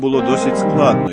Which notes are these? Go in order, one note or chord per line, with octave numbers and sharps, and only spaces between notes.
A#3
C4
G#3
A#3
G3
D#3
C3
C3